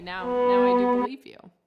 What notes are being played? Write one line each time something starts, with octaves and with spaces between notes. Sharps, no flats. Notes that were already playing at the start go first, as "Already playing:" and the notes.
B3